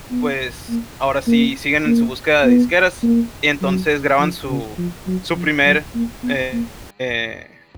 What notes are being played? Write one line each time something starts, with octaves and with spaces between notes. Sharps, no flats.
B3
A#3
A#3
A#3
B3
A#3
F#3
F3
C#3
F3
F#3
F3
F#3
A#3
B3
A#3